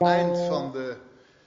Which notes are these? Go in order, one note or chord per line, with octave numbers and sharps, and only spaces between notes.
F3